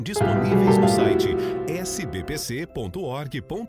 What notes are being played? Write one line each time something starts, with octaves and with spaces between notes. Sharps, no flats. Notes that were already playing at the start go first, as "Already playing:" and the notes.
G#4
C2 F4 G4
B2
G3 F#4 G#4
A#3 G4 A4
A1 F4 G4
E4 F#4